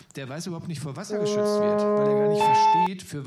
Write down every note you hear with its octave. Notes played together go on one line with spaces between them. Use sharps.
G#3
A5